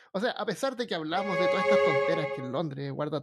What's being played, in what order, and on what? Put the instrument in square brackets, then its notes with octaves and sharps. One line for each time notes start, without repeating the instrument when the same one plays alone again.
[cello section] G#4 C#5